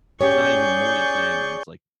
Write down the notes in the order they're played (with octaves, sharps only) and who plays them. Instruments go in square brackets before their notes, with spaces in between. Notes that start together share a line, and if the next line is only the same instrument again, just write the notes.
[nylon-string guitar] C#4 G4 C#5 [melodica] G#4 D5 [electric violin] C#6 G6